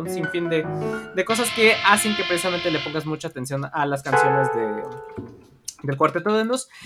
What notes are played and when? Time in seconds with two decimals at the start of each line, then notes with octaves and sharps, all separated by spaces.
0.05 F#3
0.23 F#6
0.45 E4
0.64 G#1
0.81 A3
0.93 F6
1.30 F4 E5
4.12 G#4 A4 B4 C5 F#5 G#5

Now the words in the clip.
Un sinfín de, de cosas que hacen que precisamente le pongas mucha atención a las canciones de del Cuarteto de Nos